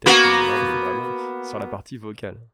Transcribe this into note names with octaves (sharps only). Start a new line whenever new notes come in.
A#3 B3 F#4